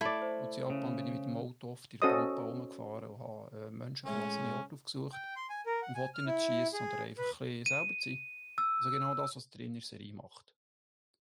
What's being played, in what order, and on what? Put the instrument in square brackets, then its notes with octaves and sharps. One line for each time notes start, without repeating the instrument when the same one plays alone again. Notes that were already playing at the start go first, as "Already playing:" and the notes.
[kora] A3 D5 [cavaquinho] E4
[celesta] C5
[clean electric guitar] C#3
[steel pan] C#4 F#4 A4 C5 D#5 D#6
[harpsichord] A2 G#3 [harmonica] C#4
[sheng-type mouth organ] G5
C6
G#5
A#4
F#5
G#5
F6
E4
G#4
B4
[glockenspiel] D#7
E6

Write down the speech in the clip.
und in Japan bin ich mit dem Auto oft in der Pampa rumgefahren und habe äh, menschenverlassene Orte aufgesucht, um Fotos zu schießen oder einfach ein bisschen selber zu sein. Also genau das, was der in der Serie macht.